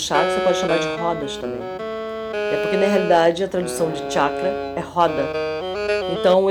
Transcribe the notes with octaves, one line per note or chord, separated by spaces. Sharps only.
F#3
D#3
A3
G#3
B2
F#3
A3
G#3
B2
C#3
D#3
D#3
F#3
G#3
G#3
F#3
A3